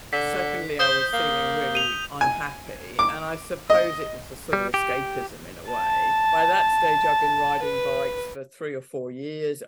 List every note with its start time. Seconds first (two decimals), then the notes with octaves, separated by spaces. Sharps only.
0.13 D3 B6
0.79 C5 D#6 G6 G7
1.13 A#3
1.75 D#7 F7
2.21 G#5
2.99 D6
3.70 D#5
4.53 G3
4.74 G4
5.70 A5
7.63 B4